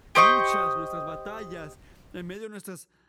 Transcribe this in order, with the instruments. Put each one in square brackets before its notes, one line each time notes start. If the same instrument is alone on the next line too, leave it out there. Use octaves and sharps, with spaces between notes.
[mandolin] G4 C5 D#5 C#6